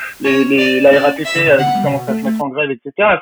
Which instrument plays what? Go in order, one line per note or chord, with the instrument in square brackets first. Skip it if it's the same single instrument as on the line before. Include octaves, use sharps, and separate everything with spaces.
[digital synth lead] C#4 [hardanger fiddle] C#5
[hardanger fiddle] D5
[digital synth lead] C#4 [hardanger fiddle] D5
[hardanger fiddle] E5
[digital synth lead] D3
B2
[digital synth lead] D3 [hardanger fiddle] F#5
[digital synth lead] B3
G3
C#3
B2
A3
A3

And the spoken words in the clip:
les, les, la RATP euh, qui commence à se mettre en grève, etc.